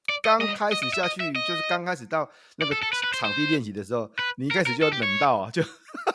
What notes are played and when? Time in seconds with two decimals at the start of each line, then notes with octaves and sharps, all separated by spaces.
0.09 D5
0.25 D#5
0.41 D#5
0.72 D#5
0.83 D#5
0.94 E5
1.04 D#5
1.20 E5
1.36 D#5
2.62 D5
2.72 A4
2.83 A4
2.93 B4
3.04 B4
3.14 C5
3.25 C5
4.19 B4
4.51 A#4
4.67 A#4
4.82 A4
4.93 G4
5.03 C#5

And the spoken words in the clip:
刚开始下去，就是刚开始到那个场地练习的时候，你一开始就要冷到啊，就